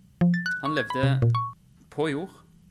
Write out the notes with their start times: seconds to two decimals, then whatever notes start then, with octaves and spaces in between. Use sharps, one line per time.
0.21 F3
0.34 A6
0.46 F#6
0.65 C#6
0.77 G#6
0.90 B5
1.03 C3
1.22 A#2
1.35 C#6